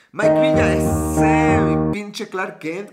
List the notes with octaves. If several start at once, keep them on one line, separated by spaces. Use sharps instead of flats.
D#3 D#5
D#2
D#2
D#3
D#2